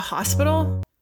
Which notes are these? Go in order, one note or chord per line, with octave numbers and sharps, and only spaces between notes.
F#2